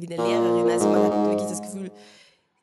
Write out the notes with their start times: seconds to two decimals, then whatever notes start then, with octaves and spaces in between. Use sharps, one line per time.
0.18 A#2
0.65 A#2
0.80 G#2
0.95 G#2
1.10 G#2